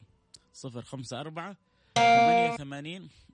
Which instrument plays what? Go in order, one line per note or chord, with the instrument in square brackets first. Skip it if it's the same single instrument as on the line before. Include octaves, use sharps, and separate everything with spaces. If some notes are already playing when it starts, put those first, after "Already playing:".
[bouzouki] A#3